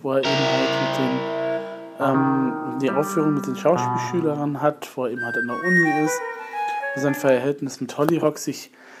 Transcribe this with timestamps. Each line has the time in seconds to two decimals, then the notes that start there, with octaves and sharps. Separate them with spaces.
0.25 E4 A#4
2.01 C3
2.14 D#3
2.88 G3
3.76 B2
5.17 G6
5.49 C#6
5.64 A#6
5.84 G5
6.06 B4
6.20 A#4
6.38 A5
6.52 G#5
6.82 C#5
7.06 D4
7.24 A5